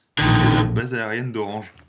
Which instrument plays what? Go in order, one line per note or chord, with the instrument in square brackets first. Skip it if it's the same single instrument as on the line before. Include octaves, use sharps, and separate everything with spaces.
[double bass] A#1 A2 [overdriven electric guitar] D3 D#3